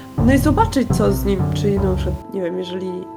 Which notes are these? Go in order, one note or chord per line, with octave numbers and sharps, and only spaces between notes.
F#1 F2 A2 D3
E1 C3 E3 F#3
A#1 C3
F#2 D3
C#2 F#2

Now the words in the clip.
No i zobaczyć co z nim, czy no, nie wiem, jeżeli